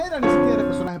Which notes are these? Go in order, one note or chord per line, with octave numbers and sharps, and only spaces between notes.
F2 D3 F3 C#5